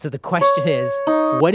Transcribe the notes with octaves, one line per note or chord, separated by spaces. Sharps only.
C#5
D#4